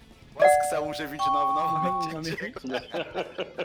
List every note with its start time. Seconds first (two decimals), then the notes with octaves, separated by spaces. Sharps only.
0.42 D5 F#5
1.19 G5 C#6